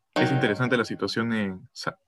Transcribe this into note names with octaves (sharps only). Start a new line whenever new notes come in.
D#3 F#3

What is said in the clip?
Es interesante la situación en